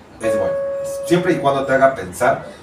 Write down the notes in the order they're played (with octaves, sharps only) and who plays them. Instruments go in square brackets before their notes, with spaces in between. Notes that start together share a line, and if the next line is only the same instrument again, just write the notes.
[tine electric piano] C#5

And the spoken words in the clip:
es bueno. Siempre y cuando te haga pensar